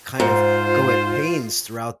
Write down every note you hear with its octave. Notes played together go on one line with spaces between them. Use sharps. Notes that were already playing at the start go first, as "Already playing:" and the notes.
G#2 F4 C5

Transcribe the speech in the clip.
kind of go at pains throughout